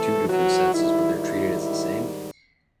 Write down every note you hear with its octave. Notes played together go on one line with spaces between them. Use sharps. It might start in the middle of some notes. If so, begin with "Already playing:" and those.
Already playing: C3 E3 A3 A4
F#3 F#4
G#2 D#3 G3 E4
E4
E4